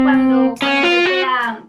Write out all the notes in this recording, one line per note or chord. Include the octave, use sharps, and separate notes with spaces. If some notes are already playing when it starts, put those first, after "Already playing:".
Already playing: C4
C#4
F4
F#4